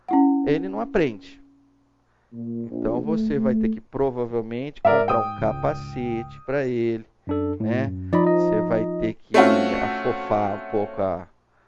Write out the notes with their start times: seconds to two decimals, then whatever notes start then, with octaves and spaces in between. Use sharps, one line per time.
0.09 C#4 E4 F#5
2.32 A#2
2.69 A#1
3.04 A3
3.35 A3
4.85 G#2 A#4 D5 E5
5.08 G5 D#6
5.38 G#1 C#2
7.27 F#2 D4 A4
7.60 A2
7.87 F#2
8.13 F3 D#4 D5 D#5 B5
8.27 D#5
9.34 A3 C4 C#4 F4 F#4